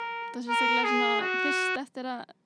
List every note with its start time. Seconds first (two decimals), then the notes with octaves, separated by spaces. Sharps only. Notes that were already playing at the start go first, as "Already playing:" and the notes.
Already playing: A#4
0.49 A#4
0.84 G#4
1.20 F#4